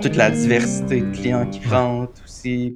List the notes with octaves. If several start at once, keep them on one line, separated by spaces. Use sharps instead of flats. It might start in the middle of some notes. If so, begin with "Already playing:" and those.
Already playing: G#3
D#3
A#3
C3
G3
C2
G2
G2
G1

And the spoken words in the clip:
toute la diversité de clients qui rentrent aussi.